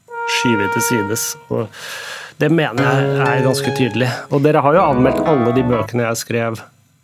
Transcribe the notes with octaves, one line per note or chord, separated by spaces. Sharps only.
A#4
C#3
A5
G#5
A1 A2 A#4 C#5 D6 C#7
C#2 G#3 F#4 B4
D#3 G#3 A3 B3 D#4 E4
E5 F5 G5 C#6 D#6 A6
D2 F3 D4 A5
C#5 E5 B5 C#6